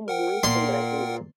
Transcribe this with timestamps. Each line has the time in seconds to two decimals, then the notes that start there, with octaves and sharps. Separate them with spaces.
0.08 A#4 F#5 G5
0.43 A#2 C6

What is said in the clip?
muito com brasileiros,